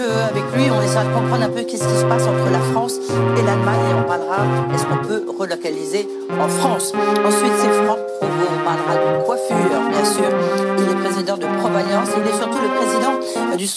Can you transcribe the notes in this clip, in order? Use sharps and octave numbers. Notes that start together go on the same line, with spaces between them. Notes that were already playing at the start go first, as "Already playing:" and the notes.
Already playing: A#3 F4 C5
C3
C#3
C3 C4 F4 C5 D#5
C4 F4 C5
C3 F4 C5 D#5
C4 G4 A#4
A#2 C4 D#4 G4 C#5
D#4 G4 C#5 F5 G#5
C3 F4 A#4 F5 G#5
C#3
D#3
C#3
C4 F4 A#4
C#4 G4 A#4
F3 G4 C#5 G#5
G#3 C#4 G4 C#5 G#5
G#4 C5 F5
D#3 F4 A#4 F5
G4 C5 D#5 G5
F3 C#4 G4 A#4 F5 G#5
A#3
G3
G#3
G#3 C4 G4 C5
G3
F3
G3
C4 F4 A#4
G3 F4 A#4 D#5 G#5
F3
G3
G#3 G4 C#5 G#5
G#3
A#3
C4
F4 G#4 C5 D#5
A#3 C4 F4 A#4 F5 G#5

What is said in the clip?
eux, avec lui, on essaiera de comprendre un peu qu'est-ce qui se passe entre la France et l'Allemagne et on parlera est-ce qu'on peut relocaliser en France? Ensuite, c'est Franck Provost. On parlera de coiffure, bien sûr. Il est président de Provalliance. Il est surtout le président du